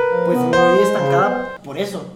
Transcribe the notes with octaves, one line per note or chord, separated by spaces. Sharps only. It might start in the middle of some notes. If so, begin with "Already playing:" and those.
Already playing: A#4 B4
F3
B3
B3 C5
G#3
C#3
B3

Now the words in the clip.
pues, muy estancada por eso.